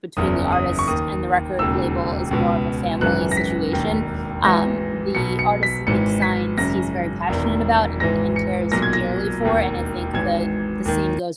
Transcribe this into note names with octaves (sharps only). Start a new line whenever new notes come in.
F#1 E2 C#3 D#6
D#6
C#6
D#2 D#3 D#6
E1 D#2 C#3 E6
C#2 B2
G#1 F#2 C#3 E3 F#6
A#6
B6
E1 D#2 D#3
G#1 G#2 E3 A#6
B1 B2 C#7
C#7
B6
G#1 G#2 E3 C#7
B6
G#1 F#2 C#3 A#6
E1 E2 D#3
G#1 G#2 E3 A#6
C#7
B1 A#2 A#6
G#6
A#6
E1 D#2 D#3
G#1 G#2 E3 G#6
D#2 D#3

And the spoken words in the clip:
between the artist and the record label is more of a family situation. Um, the artist that makes signs, he's very passionate about and, and cares dearly for. And I think the the same goes